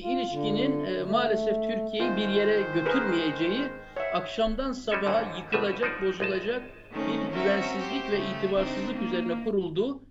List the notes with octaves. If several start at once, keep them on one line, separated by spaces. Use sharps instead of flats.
F4
D3
A3
D#3 G#3 F4 C5
G#4 A#4 B4
C#5 E5 F#5
G3 G#3 C#4 A4
D#2 G#2 D3
G1 B2 G3 B4 E5
C#4
F3 D#4 C5 D5
A#1 G#3 D#5 A5
D#3 A3 C4 C#4
C4 C#4 F#4 A#4 E5
G4 C5
C#3 A3
C4 D4 D#4
A#3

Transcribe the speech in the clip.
ilişkinin e, maalesef Türkiye'yi bir yere götürmeyeceği, akşamdan sabaha yıkılacak, bozulacak bir güvensizlik ve itibarsızlık üzerine kurulduğu